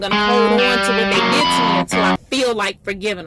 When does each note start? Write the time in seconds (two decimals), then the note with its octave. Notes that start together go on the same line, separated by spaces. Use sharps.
0.13 G#3
0.58 G3
1.14 F#3 A#3
1.41 F2 B5
1.93 F#2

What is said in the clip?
going to hold on to what they did to me until I feel like forgiving